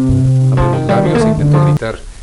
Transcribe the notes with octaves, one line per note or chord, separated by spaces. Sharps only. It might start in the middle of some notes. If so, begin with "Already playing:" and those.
Already playing: C3
G2
A2
D#3
F3
D#3
D#3 G3
F3
A#3
A3
D3 A3
D#3
F3